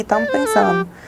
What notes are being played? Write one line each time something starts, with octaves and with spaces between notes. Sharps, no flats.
D5
C5
A4
G4